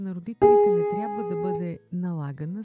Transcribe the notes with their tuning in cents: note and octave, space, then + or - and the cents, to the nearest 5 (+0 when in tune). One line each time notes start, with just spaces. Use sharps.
G#4 -10